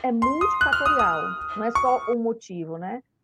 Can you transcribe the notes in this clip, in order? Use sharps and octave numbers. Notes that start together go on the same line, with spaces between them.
C6
D#6
F#6
F6
D#6
D#6
C#6